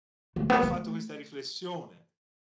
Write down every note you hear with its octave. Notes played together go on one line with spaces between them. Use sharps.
A3
B3
A3